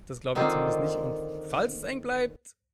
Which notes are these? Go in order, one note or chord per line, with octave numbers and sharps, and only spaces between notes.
D3 D#3 A#3 C4 F4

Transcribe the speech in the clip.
Das glaube ich zumindest nicht. Und falls es eng bleibt,